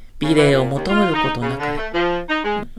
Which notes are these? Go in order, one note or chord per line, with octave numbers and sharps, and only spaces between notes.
C#3
E3
A#2
D#2
F4
D#4
C#3
D3
A3
F3
D#4
G#3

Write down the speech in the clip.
美麗を求めることなかれ。